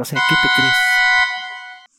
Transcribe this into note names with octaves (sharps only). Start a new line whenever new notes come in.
F#5 B5 C6